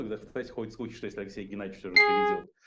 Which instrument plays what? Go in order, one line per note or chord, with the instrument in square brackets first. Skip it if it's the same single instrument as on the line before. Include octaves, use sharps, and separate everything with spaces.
[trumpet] G#4 [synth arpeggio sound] C7